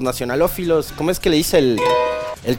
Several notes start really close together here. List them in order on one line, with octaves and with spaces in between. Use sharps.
B4 C5 A5 D#5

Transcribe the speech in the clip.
nacionalófilos. ¿Cómo es que le dice el,